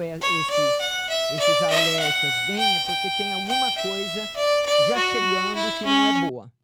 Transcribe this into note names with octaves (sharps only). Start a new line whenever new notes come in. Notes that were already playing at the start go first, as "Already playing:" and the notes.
C#5
D5
F#5
E5
D5
E5
F#5
G5
G5
G5
E5
D5
D5
F#4
E4
C#4